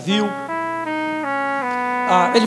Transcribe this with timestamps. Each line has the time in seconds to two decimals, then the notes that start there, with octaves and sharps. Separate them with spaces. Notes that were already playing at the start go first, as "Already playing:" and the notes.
0.10 C#4
0.48 E4
0.86 D#4
1.24 C#4
1.62 B3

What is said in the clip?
viu ah, ele